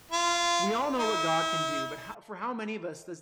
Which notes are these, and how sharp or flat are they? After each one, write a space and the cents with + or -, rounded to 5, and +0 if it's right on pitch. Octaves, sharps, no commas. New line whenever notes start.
F4 -20
E4 -35